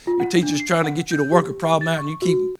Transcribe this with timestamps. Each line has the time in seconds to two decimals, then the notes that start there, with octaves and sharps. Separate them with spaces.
0.07 F4
0.20 F#5
0.43 D4
0.60 C7
0.84 F#5
1.11 G6
1.32 G4
1.81 A6
1.99 C#6
2.22 F#4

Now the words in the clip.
your teacher's trying to get you to work a problem out and you keep,